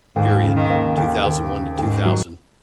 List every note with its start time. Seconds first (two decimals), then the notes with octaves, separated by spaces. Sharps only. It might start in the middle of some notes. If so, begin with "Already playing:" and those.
0.16 D#2 G#2
0.43 C#3
0.56 D#3
0.70 A#3
0.97 D#2
1.24 D#2
1.51 C#3
1.78 G#2 D#3
2.05 F#3